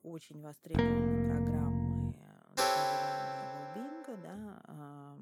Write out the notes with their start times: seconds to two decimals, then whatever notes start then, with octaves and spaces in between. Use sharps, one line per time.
0.75 F1 A#3
2.57 C4 E4 G4 A4 B4 C#5